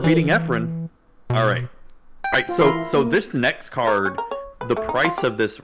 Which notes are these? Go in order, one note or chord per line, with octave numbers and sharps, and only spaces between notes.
E3
B2
G5
F4
E3 E4 A#4 C6
A#3
A#4
C#4
A#4
C#5
B4
A3
D#4
F4
G4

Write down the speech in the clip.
beating Efren. All right. All right. So so this next card, the price of this